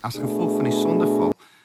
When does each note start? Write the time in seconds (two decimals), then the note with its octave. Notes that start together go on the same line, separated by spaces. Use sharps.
0.13 B2 A3 D4 G#4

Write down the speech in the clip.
As gevolg van die sondeval